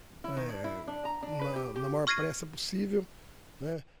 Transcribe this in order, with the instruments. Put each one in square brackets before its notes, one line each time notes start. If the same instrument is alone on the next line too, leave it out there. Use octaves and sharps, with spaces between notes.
[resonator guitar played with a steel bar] E4
D#3
D4
E4
D4
A#5
D4
B4
G4
G4
[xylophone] C#6 F6 G#6 A#6 C7 D#7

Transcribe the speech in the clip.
é, na, na maior pressa possível. Né?